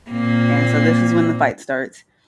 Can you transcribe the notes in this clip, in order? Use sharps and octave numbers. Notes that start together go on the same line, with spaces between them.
A#2 A#3 C4